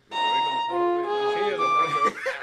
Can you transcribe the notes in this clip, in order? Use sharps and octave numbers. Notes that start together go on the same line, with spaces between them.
A#5
F4
G#4
D6